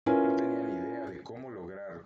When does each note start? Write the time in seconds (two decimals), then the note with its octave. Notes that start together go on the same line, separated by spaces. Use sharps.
0.06 C#4 E4 F4 A#4 B4 G#5